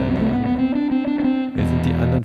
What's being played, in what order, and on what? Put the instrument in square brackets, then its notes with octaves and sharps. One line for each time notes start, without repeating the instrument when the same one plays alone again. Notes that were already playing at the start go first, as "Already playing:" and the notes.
Already playing: [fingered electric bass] C2 C3
B3
A3
B3
B3
C4
D4
C4
D4
D4
C4
E2 B2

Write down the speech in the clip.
dann die anderen? Wer sind die anderen